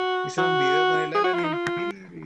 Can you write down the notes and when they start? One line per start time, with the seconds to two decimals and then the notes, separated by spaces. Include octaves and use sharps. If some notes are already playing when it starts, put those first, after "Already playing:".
Already playing: F#4
0.38 F#4
1.15 G#4
1.24 F#4
1.34 F4
1.44 D#4
1.53 F4